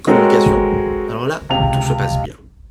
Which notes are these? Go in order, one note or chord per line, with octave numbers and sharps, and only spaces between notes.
G#3 C4 F#4 A4 A#4 C#5
C#2 C3 F7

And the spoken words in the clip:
communication, alors là, tout se passe bien.